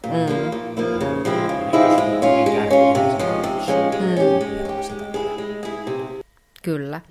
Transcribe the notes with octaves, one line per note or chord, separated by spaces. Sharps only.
A#2
F3 A#3 E4
A#2
F3 A#3 E4
C#3
F3 G#3 C4 E4
C#3
F3 G#3 C4 E4
G#3
C#4 F4
G#3
C#4 F4
C3
F3 G#3 C#4
C3
F3 G#3 C#4
G#3
C#4 G4
G#3
C#4 G4
G#3
E4 G#4
G#3
E4 G#4
C3